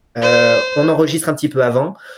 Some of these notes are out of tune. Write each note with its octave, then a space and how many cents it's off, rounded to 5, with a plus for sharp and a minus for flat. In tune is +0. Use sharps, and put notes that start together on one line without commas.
C5 -25